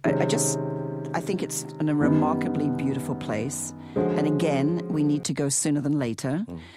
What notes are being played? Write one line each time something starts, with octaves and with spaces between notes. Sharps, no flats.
C3 D#3 G#3 C#4
F#2 D#3 G3 B3 D#4
D3 F3 G#3 C#4 F#4